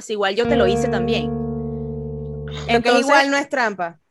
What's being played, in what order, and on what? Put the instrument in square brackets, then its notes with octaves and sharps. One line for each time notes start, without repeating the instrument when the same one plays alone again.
[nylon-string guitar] D2 A#3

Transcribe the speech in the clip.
Si igual yo te lo hice también. Lo que es Entonces- igual no es trampa.